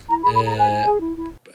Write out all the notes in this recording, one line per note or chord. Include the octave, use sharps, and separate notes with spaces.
E4 A#5
G#4 B5
B5
G#4
A#5
B4 G#5
E4
G#4
E4
E4